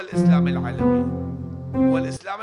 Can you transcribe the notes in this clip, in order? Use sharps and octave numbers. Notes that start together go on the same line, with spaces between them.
F2 C3 F3
B3
F2 C3
C4